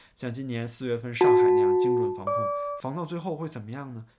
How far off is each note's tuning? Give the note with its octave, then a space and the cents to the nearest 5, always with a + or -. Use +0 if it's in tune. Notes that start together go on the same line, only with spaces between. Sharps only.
F#4 -20 A5 +0
D5 -25 D6 -30